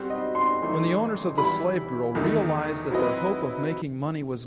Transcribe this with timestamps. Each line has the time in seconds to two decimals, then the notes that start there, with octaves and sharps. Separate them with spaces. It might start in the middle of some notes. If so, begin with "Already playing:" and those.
Already playing: G3 C4 F#4 C5
0.10 D#5
0.35 C6
0.60 F#2 E3 A3 D#4
1.38 E3 G3 B3 E4 B5
2.15 E2 D#3 A3 D#4
2.91 F#3 C4 E4 B4 D#5